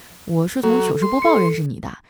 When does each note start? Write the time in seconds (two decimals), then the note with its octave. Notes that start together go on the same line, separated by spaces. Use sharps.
0.63 F#3 A4
1.02 C6
1.22 A4 C#7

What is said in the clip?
我是从糗事播报认识你的，